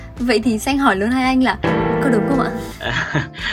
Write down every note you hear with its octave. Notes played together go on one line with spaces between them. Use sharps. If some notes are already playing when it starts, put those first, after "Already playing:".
E3 F#3 G3 A3 A#3